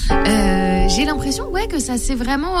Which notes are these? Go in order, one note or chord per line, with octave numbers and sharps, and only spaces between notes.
C#4 G4 A4 G5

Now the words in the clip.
Euh, J'ai l'impression, ouais, que ça c'est vraiment.